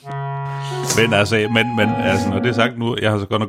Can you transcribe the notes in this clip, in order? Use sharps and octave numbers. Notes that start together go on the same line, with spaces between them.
C#3
F#4
G#5
A2 A#3 B3 C#4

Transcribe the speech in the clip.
Men altså, men, men altså, når det er sagt nu, jeg har så godt nok